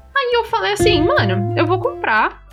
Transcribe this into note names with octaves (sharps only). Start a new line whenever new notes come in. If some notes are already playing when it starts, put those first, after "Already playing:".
D#1 G#1 D4 F4
A2